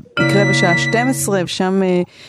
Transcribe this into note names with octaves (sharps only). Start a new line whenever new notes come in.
C#3 A#3 E4 D5 B6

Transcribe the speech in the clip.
יקרה בשעה 12, ושם uh,